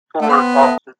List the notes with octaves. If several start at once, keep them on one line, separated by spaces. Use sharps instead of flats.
A3
B3 C5 G5 C6
A4 E5 A5